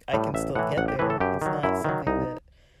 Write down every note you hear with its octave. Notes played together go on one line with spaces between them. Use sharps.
A2 G3
A1 E5
A2 E3 F#5
A1 F#5
G4
A2 E3 B4
A4
F#2 G4
D#3 F#3
F#2 E4
D#3 F#3
C2 D#4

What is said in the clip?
I can still get there. It's not something that